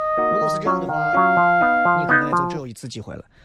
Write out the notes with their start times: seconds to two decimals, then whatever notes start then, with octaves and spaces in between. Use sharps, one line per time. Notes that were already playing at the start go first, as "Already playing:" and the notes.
Already playing: D#5
0.17 A#3 D#4 F#4
0.41 D#3
0.65 F#3 C#4 F4
0.89 D#3 F5
1.13 F#3 C#4 F4
1.37 F3
1.61 B3 D#4
1.85 F3
2.09 B3 D#4
2.33 F3